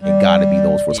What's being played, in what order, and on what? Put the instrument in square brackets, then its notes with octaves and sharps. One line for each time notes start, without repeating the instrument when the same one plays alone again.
[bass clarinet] G3 [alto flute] D5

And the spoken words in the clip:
It got to be those four Yeah.